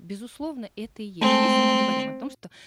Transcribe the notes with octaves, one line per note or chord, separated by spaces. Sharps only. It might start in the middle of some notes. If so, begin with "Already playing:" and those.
G#3 A3 C4